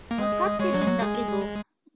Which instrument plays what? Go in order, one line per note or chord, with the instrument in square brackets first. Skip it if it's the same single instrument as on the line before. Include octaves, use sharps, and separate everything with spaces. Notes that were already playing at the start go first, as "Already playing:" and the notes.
[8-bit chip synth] A#3
[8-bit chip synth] G#3 [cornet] D#5
[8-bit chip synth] G#3 [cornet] C#5
[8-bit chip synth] F#3
G#3
F#3
[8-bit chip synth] G#3 [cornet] G#4